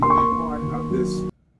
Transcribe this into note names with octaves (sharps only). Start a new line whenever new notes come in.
A#3 C6
C#6
C6
A#3
D#3
F#3